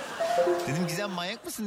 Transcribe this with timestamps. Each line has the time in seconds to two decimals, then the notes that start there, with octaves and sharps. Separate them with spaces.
0.20 E5
0.29 F5
0.38 C5
0.47 F4